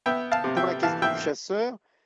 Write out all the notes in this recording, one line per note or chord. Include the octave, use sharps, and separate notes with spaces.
B3 E5 G5
F5 A5
C3
E5 G5
E3 F5 A5
E5 G5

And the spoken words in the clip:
pour la question du chasseur,